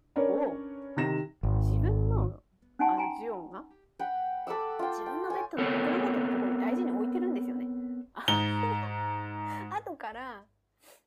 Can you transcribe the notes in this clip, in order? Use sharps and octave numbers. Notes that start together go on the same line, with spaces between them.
C#4 D4 A#4 B4 C#5 D5
C3 D#3 A#6 E7
G#1
C#4 D#4 F#5 G#5 A5 C6
G5 G#5 A#5 C6
F#5 G5 B5
A4 B5 D6 E6
F4 G5
G5
C#5 G#5
B3 C4 A4 A#4 C#5
G#2 G7